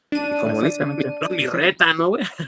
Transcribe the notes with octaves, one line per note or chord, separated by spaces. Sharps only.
D4 D#7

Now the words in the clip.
Y como dice, mi, reta, ¿no, güey?